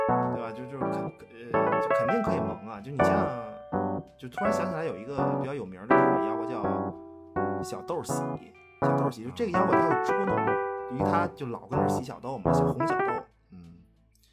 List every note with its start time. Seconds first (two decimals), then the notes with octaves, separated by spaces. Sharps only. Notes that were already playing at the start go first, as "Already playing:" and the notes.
Already playing: A4 C#5
0.09 B2 F#3 A3
0.81 A2 E3 G3 C#4
1.54 A2 E3 G3 C#4 A4 C#5
1.67 B4
1.72 A4 C#5
1.91 C#5 E5
2.09 E5 G5
2.27 F#2 E3 A3
2.99 F#2 E3 A3 D5 F#5
3.72 G2 F#3 B3 D4
4.38 F#5
4.45 G2 F#3 B3 D4 C#5 E5
5.18 C#3 F#3 B3 D4
5.90 C#3 F#3 B3 D4 E4 G4
6.64 G2 F#3 C#4
7.36 G2 F#3 C#4 F#4
8.09 C#3 E3 B3
8.82 C#3 E3 B3
9.54 A2 F#3 C#4 F#4
9.73 E4 G4
9.91 F#4 A4
10.09 G4 B4
10.27 A2 F#3 C#4 B4
10.37 A4
10.47 G4 B4
11.00 G2 D3 F#3
11.73 G2 D3 F#3
12.46 E2 C#3 E3
12.80 E4
12.90 F#4
12.99 G4
13.08 A4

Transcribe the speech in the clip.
对吧？就就是肯呃，就肯定可以萌啊！就你像，就突然想起来有一个比较有名的日本妖怪叫小豆喜，小豆喜，就这个妖怪他会捉弄你，因为他就老跟那儿洗小豆嘛，小红小豆，嗯